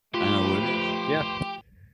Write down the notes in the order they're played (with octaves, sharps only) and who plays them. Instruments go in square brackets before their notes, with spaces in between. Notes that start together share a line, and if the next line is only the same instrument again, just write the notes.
[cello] F3 A3 [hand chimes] F4 [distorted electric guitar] G4 [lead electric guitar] B4 C5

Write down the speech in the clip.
I know who it is. Yeah.